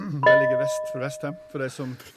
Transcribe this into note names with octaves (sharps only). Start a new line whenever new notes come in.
D#5 B5